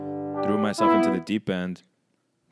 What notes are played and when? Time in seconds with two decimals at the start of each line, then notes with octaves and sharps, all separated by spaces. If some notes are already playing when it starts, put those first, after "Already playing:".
Already playing: G2 D3 G3
0.35 D4 G4
0.79 B3 E4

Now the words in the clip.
threw myself into the deep end,